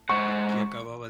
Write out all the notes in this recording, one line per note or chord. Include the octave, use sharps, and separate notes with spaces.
G#3 C5 F#5 C#6